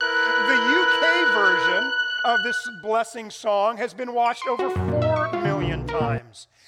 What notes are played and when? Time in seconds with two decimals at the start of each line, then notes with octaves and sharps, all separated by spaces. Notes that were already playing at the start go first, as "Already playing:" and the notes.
0.01 E4 A#4 B4 F#6
4.26 D7
4.42 C6
4.59 F#4
4.76 F#2
4.88 A#2
5.02 E5
5.16 C#6
5.33 F4
5.45 D3
5.62 B1
5.89 A#4
6.00 A#2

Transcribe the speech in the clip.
The UK version of this blessing song has been watched over 4 million times.